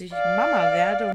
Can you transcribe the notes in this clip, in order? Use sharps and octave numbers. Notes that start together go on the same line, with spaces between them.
D5 F5